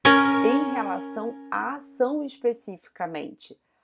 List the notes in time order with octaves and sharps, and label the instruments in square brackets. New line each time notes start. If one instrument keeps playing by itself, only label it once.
[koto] C#4 A#4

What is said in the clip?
em relação à ação especificamente.